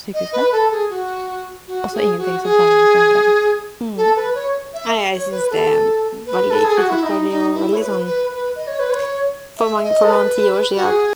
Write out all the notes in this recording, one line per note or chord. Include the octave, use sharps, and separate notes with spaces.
D#5
B4
A4
G#4
F#4
F#4
G#4
F#4
G#4
A4
B4
C#5
E5
C#5
B4
A4
B4
A4
G#4
F#4
E4
D#4
D#4
E4
C#5
B4
B4
B4
D#5
C#5
B4
C#5
E5
D#5
A4
B4
F#4
G#4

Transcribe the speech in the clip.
sykehusene, og så ingenting som tar imot i andre enden. Mm. Nei, jeg syns det er veldig kritikkverdig og veldig sånn For, mange, for noen ti år siden,